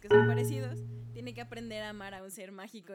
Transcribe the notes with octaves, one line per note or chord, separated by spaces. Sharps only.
A#2 A#3 G#4